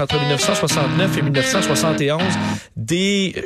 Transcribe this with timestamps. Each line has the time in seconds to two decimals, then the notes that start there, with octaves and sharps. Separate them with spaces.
0.11 B4 F#5
0.39 G4 D#5
0.70 B2 D#3
1.36 C4
1.53 A3 D#4
2.20 E2 G#2